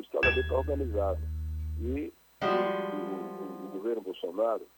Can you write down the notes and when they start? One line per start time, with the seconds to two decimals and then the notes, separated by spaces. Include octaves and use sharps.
0.23 D#2 G#6 E7
2.41 F3 G3 G#3 F#4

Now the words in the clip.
Estado está organizado. E o, o, o, governo Bolsonaro,